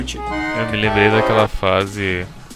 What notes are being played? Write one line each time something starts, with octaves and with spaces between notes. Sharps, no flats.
G#4
D#4 F#5 C6
D5
G4 A4 E5
C#4 E4 G4 C5 D#5
F4 G4 G#4 A#4